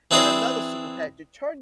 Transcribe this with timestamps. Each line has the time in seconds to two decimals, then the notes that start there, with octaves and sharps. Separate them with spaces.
0.11 E3 C4 D4 E4 G#4 C5